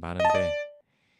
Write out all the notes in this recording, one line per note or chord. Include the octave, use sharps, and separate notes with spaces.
D#5
A5
D#5
D5